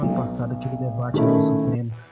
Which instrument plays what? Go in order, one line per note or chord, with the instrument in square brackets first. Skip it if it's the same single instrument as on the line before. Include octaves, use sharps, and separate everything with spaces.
[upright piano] B1 B2 F#3
D#3 A3 C#4 E4